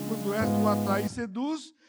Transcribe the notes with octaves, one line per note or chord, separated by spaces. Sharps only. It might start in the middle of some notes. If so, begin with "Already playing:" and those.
Already playing: C#3 F3 G#3 D4
G#2 G#3 B3 F4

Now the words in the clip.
quando esta o atrai e seduz.